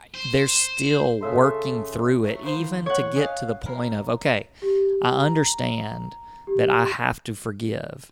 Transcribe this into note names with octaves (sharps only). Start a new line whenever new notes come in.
C5
C#3 A4 E5 C6
F#3 A3
A#3 B3 C5
C#5 F#5
C#4 D#5 F5
C#3 E4 A#4
G4
A#5
G4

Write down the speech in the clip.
They're still working through it even to mm-hmm. get to the point of, okay, I understand that I have to forgive.